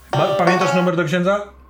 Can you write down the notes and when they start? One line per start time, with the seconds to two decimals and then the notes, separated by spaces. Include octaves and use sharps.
0.13 G3
0.47 F#4
0.61 C#4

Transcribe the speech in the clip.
Ma, pamiętasz numer do księdza?